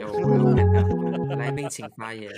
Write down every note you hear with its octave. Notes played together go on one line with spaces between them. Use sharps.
G#4
C#3 G#3 B3
F#4
F#2 G#4
F3 B3
C#3